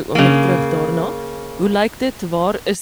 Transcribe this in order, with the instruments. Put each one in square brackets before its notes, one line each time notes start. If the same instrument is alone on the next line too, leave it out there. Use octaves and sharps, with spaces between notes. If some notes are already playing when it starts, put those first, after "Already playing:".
[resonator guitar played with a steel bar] C#3 A#3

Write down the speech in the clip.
'n oomblik terug daarna. Hoe lyk dit? Waar is